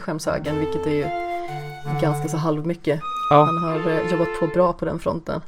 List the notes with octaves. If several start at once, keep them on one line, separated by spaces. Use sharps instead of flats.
D#3
F2 A4
F4 F5
D3 F#5
D3
D#6
F4 A4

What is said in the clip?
Skämshögen vilket är ju ganska så halvmycket. Ja, Han har eh, jobbat på bra på den fronten.